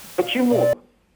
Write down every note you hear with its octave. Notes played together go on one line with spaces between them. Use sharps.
F5
B2 G#3 D5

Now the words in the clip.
почему